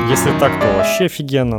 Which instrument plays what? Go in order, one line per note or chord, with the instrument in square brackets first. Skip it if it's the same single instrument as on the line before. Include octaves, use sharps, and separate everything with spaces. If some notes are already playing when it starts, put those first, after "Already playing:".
Already playing: [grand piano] A#2
F#2
D#3
F#2
[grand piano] G#3 [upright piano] D5
[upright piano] E5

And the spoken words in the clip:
Если так, то вообще офигенно.